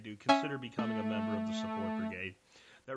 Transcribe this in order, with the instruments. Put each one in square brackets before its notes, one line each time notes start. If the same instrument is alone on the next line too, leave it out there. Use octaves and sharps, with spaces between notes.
[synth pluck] C#4 E5 G#5
[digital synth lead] A3